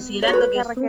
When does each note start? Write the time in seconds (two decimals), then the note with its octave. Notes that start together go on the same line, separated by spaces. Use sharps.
0.22 C#5
0.28 F#4
0.33 B4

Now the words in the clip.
Sí, considerando que